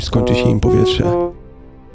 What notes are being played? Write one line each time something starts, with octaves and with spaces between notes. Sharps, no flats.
B2
F#4
F3